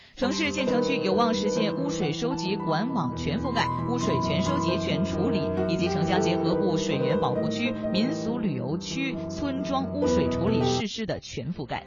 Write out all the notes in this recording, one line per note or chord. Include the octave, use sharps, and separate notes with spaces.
G2 C5
G2
C5
D#3 B4
D#3
G2 B4
G2
B4
E3 C5
E3
E3 F#5
E3
A5
G2
B5
E3
B2 B5
E2
E2
C6
B2 B5
C6
E3 B5
F#2 C6
B5
F#2
B5
E3 C6
B5
F#2 C5
F#2
D#3
F#2
F#2 F#4
F#2
G4
E3
G4
A4
E3
A4
D#3 B4
G2
D#3 C5
B4
G2 C5
A2 D#5
A2
C5
A2 D#5
C5
E3
G2
G2
G2
E3
F#2
F#2
F#2
F#2
E2 B4
B2
B2 A4
G4